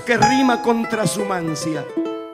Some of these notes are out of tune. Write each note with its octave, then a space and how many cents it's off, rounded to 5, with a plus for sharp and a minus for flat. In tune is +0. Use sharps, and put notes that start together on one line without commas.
G#5 +10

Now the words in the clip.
que rima contra su mancia,